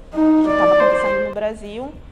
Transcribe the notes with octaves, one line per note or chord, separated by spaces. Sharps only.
D#4
D5
C5